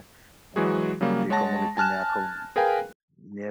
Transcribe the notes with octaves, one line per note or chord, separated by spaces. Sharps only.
E3 F#3 G#3 F#4 G#4
C#3 F#3 G3 A#3
G#3 C#5 F#5 A5 A#6
G#5 A5 F6 F#6 E7
G#4 A#4 B4 F5 G5 G#5